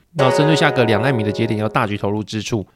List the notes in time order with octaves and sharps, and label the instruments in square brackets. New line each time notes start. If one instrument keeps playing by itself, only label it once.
[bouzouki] F#3 G#3 B3